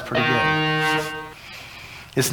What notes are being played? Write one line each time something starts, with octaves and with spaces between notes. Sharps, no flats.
A#4 D#5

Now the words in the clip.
pretty good. It's